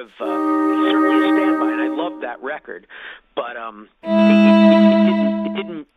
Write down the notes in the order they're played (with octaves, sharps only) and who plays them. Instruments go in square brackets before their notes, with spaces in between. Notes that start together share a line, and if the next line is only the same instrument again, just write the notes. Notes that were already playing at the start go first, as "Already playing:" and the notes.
[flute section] D#4 G4 C#5
[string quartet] G#3 E4